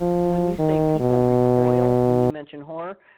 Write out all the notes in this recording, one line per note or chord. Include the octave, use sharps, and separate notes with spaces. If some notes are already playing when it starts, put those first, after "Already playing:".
Already playing: F3
D#3
B2